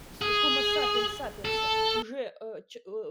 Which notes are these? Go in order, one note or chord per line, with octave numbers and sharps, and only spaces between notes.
G#4
A4